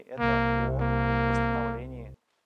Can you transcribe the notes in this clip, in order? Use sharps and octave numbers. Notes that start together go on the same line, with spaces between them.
C2 A#3
A#3